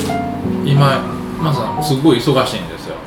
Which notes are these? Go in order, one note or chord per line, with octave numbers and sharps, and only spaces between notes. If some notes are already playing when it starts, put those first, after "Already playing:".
Already playing: F#2 D3 G#3 B3
F5
G#2 F#3 B3
F5
D6
D#6
G#2 F#3 B3 D6
B5
D6
B5
A#5
D#3 F#5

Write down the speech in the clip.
今マサさんすごい忙しいんですよ。